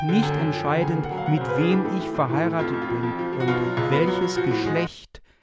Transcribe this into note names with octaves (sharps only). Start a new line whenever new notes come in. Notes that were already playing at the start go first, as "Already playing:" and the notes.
Already playing: G5
D3
F#2
F#2
F3
D3
C#3 G#5
A#3
F#5
F#3
F5
F#3 F#5
C#3 C5
B4
D4 G#4
E3 G4
A3
E3
A2
E3
A3
F2 F4
F2
F4
F3
F2
F3
F3
F#4
B2 F4
F#3
C#2
B3
F#3
F#3
F3 F#4
A2
G#3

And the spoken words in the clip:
nicht entscheidend, mit wem ich verheiratet bin und welches Geschlecht